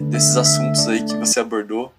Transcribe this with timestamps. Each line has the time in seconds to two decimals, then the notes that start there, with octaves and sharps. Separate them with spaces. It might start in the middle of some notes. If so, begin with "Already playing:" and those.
Already playing: D3 A3 D4 B4
0.13 D3 E5
0.36 D4
0.46 E5
0.57 A3
0.78 D4 D5
0.99 A3
1.10 D5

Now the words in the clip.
desses assuntos aí que você abordou.